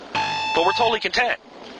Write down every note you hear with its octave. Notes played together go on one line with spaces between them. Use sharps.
G#5 A5